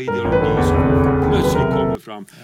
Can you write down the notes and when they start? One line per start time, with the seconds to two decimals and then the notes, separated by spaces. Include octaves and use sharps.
0.08 G2 A#4
0.25 A1
0.32 B4
0.41 D3
0.57 E2
0.74 F1
0.90 C#3
1.06 C#3
1.22 D#2
1.39 F#3 B4
1.55 C3 A#4
1.72 A4